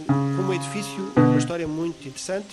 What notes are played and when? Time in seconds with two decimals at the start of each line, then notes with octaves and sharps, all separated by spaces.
0.09 C#3
1.17 B2 D3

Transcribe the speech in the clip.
como edifício uma história muito interessante.